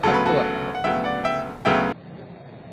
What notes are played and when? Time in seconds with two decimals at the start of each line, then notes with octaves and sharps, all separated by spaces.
0.03 D2 C#3 F#3 B3 A4
0.14 B4
0.26 F#4 A4
0.75 F#5
0.84 D2 C#3 F#3 B3 E5 G5
1.04 D5 F#5
1.24 E5 G5
1.65 D2 C#3 F#3 B3 E5 G5